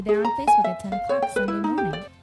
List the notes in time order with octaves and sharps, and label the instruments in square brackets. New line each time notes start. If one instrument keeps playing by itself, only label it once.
[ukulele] G#4
A#5
G#5
E5
F5
C#5
G5
B4
E4
D#4
G4
D5